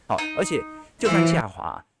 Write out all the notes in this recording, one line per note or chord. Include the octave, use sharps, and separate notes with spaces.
D#4
E3 E4 C5 F5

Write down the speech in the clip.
好，而且就算下滑。